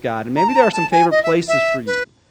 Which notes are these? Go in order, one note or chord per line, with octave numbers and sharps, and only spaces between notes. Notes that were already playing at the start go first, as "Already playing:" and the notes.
A#5
A5
A#5
A5
A5
G#5
D#5
E5
E5
B4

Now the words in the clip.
God. And maybe there are some favorite places for you